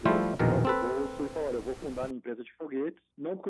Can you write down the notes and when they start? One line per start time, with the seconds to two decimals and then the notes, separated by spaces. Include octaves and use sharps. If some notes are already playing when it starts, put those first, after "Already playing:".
0.05 F3 G3 A3 E4 F4 C5
0.39 A#1 E2 B2 D#3 A#4
0.65 C4 A4 B4